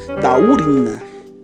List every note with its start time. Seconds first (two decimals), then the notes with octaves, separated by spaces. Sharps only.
0.08 C#4
0.17 G3
0.25 A#4
0.34 G#4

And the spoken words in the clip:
da urina